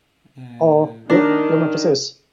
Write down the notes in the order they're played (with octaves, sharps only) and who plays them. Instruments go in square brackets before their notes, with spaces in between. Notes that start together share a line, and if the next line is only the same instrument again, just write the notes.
[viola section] D#3 [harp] D4 A#4